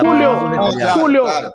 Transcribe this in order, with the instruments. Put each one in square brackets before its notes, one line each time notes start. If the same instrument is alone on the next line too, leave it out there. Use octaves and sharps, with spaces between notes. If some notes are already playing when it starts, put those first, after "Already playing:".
[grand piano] A#3 [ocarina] C#6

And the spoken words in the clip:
Julio, Julio,